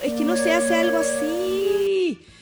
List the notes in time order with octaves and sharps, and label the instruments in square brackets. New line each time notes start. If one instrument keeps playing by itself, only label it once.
[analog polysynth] A#3 D5
[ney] C#5
G#4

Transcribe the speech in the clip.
Es que no se hace algo así.